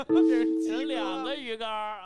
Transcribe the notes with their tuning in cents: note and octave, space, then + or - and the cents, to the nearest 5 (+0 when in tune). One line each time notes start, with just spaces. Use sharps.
E4 -35 A4 +0